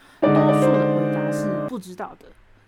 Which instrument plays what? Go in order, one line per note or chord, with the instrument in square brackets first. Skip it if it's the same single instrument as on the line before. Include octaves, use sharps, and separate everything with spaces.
[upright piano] D3 G#3 D#4 D5
D#5
D5
C5
C5